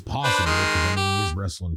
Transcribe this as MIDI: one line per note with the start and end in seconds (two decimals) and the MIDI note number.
0.24 0.43 62
0.24 0.43 71
0.24 0.43 72
0.46 0.92 51
0.46 0.92 56
0.46 0.92 84
0.96 1.27 67